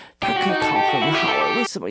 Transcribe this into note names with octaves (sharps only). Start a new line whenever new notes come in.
G4
F#4
D#4
A4
G4
F#4
E4
G4
A4
G4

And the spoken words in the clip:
他可以考很好诶。为什么？